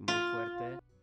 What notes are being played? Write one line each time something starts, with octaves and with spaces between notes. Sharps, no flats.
F4